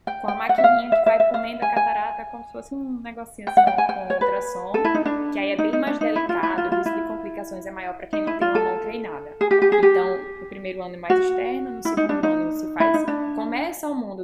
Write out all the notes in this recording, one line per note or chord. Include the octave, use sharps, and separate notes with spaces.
G5
G5
F#5
E5
F5
E5
E5
E5
F5
G#5
G#5
G5
F#5
G5
G#5
G5
C#5
B4
A4
E4
D#4
D4
D#4
D#4
D4
D#4
E4
F4
E4
F4
F4
E4
D#4
E4
F4
A4
G#4
G4
G4
G#4
G4
F#4
E4
D#4
D4
D#4
E4
D#4
D4